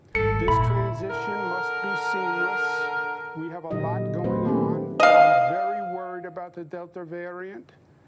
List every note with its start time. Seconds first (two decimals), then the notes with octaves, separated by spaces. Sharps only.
0.15 G#1 G3 A4 C#7
0.48 A#2 E4 B5
1.09 D3 A#4
3.71 A#2 D3 F#3 E4 G4 D#5
4.24 F#3 A3 C4 F4 B4 C5
4.45 D#3 A#3 B3 C#4 G4 A4
5.00 D#5 F5